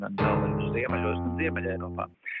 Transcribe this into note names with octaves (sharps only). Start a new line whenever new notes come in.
C#2 G#2 D3 D#3 G#4 A5
F2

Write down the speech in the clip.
gan uz ziemeļos, gan ziemeļa Eiropā.